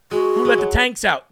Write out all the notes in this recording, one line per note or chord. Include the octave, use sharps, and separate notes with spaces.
G#3 F#4
G#3
F#3